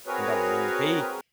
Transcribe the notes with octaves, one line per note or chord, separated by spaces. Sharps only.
C4 F#4 G#4 A#4 B4 C#5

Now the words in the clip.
频道里面。你可以